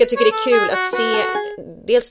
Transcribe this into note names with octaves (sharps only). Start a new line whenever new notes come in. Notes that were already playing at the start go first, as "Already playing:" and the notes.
Already playing: B4
C#5
A4
G#4
F#4
F#4 B4
A4
G#4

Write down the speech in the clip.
jag tycker det är kul att se dels